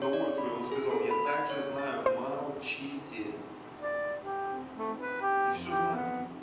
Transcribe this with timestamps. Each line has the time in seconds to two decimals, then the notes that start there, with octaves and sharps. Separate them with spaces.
0.02 C#5
0.13 D5
0.38 B5
0.72 G#4
0.91 A4
1.11 B5
1.27 G#6
1.50 C#5
1.78 A6
2.06 C5
3.81 D5
4.24 G4
4.77 A3
4.98 B4
5.22 G4
5.69 G4
5.95 B3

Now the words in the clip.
головой твоей? Он сказал, я также знаю, молчите. Я все знаю.